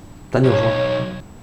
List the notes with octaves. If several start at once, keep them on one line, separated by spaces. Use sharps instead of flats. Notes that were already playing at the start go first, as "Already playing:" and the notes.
B1 C#5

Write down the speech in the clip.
咱就说，